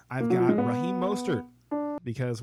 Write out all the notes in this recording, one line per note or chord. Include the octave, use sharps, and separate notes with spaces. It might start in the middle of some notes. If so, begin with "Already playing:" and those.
A#3
F#3
F3
G#3
B3
D4